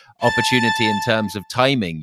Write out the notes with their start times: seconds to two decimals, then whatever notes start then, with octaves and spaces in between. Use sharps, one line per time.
0.22 A5 A6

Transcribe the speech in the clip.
opportunity in terms of timing?